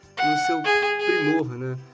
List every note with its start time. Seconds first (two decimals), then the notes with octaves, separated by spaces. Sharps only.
0.17 F#5
0.64 G#4
0.99 G#4